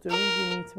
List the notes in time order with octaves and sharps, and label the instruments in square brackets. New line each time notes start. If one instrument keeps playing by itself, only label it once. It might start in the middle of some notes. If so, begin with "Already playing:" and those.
[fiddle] A#4